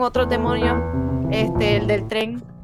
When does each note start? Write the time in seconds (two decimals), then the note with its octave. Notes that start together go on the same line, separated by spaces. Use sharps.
0.15 E2
0.31 A3
0.46 E3
0.61 E2
0.77 E2
0.93 C3
1.09 C3
1.25 E3
1.40 F3
1.55 A#1
1.71 A2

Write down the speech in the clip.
otros demonios? Este, el del tren,